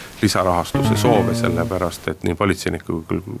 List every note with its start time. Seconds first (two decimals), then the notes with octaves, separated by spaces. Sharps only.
0.75 C#3
0.85 A2
0.95 G#2
1.05 D3
1.15 A#2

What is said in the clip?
lisarahastuse soove, sellepärast et nii politseinikel